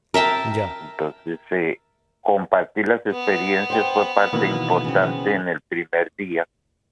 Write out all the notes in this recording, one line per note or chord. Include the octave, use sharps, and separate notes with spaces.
A#4 E5 G5 A5
B3
C5 G5
B2 D#3 E3 A#3
C#3 C4